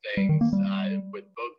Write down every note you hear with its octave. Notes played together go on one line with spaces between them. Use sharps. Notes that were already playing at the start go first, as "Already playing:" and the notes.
G3
D#3
A#3
G3